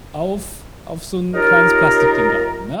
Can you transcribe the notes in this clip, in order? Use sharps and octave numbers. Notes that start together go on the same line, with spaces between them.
C#4 D#4 F4 G4 A#4